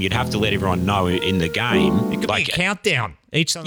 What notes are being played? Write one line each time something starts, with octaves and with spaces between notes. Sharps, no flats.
E1
A#4
G3 A3 B3 D4 F4 F#4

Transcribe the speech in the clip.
You'd have to let everyone know in the game. It could be a countdown each time.